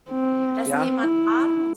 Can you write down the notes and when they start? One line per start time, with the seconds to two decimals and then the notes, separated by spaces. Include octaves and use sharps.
0.10 C4
0.72 C4
1.04 E4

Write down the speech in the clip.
Das ja. Thema Darm und